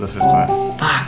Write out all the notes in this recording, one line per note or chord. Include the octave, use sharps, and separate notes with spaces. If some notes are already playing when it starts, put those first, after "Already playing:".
C#2 C#3 G3 F#5
G4